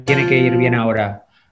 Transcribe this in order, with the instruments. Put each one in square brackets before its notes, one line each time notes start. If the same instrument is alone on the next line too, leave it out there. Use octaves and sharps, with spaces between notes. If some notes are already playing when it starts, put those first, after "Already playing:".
[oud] F3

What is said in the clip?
tiene que ir bien ahora?